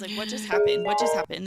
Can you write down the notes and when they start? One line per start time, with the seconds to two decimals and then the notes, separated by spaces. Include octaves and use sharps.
0.52 G#4 E5
0.69 F7
0.85 D5 G#5 C6
1.00 A#4 D#5 A#5